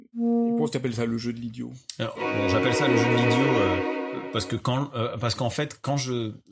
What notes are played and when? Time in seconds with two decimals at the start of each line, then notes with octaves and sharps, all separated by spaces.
0.14 A#3
2.17 C#4 D#4 F#4 A#4 B4